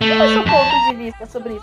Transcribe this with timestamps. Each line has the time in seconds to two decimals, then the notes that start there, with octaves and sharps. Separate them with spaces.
0.01 A3
0.46 F2 A5
0.71 A#5